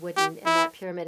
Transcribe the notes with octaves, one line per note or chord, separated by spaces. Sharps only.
G4
E4